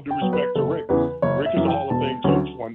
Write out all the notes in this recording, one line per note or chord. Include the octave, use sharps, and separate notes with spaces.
G5
F#3 B3
B4
F#1 A4
E2 C#3 E3 B4
F#1 C#5
E5
F#2 E3
G5
E1 A5
D2 D3 F#3 C#4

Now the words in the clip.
due respect to Rick, Rick is a Hall of Fame coach one